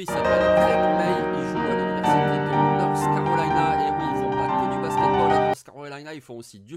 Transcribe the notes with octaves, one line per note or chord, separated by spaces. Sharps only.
F#3 A#3 D#4 A#4 D5
C5 D#5
C5 D#5
F#3 A#3 D#4 D#5 G5
F#3 A#3 D#4
F#3 A#3 D#4
D3 G3 A#3 D4 F#5 A5
D3 G3 A#3 D4 G5 A#5
D3 G3 A#3 D4 A5 C6
G5 A#5
D3 G3 A#3 D4 G5 A#5
C3 G3 D4 G5 A#5
G5 A#5
C3 G3 D4 A5 C6
A5
C3 G3 D4 G5 A#5
F#5 A5
D#5 G5